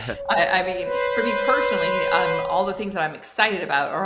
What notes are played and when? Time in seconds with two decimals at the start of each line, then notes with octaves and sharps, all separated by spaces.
0.16 C#5
0.81 B4 C5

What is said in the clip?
I, I, mean, for me personally, um, all the things that I'm excited about are